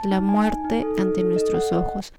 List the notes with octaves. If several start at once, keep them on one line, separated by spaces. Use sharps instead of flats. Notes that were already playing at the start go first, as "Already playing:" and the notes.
Already playing: A5
D#4
G#5
D#4
D#4
A4
D#4
A4
D#5
F#5
F#5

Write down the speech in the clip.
La muerte ante nuestros ojos.